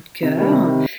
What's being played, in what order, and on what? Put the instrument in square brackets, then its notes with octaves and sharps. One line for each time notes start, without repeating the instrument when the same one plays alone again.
[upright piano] C3
D#3 G3
C3
D#3 G3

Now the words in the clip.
de cœur,